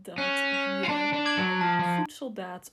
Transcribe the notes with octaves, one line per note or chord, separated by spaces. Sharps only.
C#4 F#6
B6 F7
F4
D4 A5
D4
D6 G#6 D7 F#7
F#3
F3 A5
F3